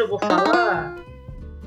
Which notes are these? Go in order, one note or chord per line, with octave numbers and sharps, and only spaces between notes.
G#3
D#4
G4
D#4
F4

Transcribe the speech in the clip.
eu vou falar.